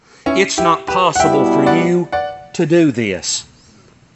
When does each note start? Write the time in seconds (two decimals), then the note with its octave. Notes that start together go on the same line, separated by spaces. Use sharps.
0.26 C#4 E4
0.58 E4 G4
0.88 G4 B4
1.16 F#5
1.19 B2 G3 B3 E4 E5 G5
1.66 D5 F#5
2.12 D5 F#5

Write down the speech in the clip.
it's not possible for you to do this.